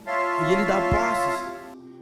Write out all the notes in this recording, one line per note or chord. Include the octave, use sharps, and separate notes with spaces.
F4 C#5 E5 F5 A5 C6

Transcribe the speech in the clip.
e ele dá passos.